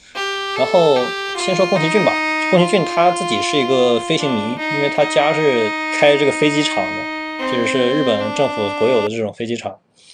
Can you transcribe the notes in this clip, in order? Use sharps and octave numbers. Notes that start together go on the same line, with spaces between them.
G4
A4
G4
F4
D#4
F4
D4
D#4
D#4
C4
D4